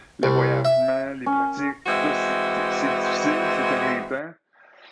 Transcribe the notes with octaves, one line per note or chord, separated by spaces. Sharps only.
C2
E5
C#4
E3 G#3 C4 F#4 D#5 E5